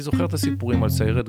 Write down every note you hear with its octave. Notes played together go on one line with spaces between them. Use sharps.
G2 C4
C#4
F2 C3 C4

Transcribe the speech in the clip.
זוכר את הסיפורים על סיירת